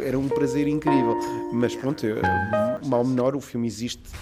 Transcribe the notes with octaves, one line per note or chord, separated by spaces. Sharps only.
A#4
D4 F4 A#5
F#2 G#5 G6
D#5